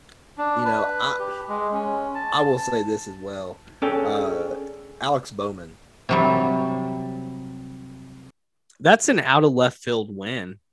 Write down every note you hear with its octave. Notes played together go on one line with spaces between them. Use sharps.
D4
B4
G4
G#3
C#4
A5
C#4 D4 G#4 A4 G5
C3 F#3 G3